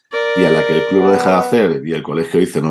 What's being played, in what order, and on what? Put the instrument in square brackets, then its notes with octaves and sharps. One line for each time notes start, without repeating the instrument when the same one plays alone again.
[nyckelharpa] A#4 D5
[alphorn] B3